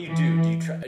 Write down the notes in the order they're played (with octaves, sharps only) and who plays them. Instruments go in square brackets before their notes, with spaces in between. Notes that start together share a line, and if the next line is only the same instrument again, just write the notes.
[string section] E3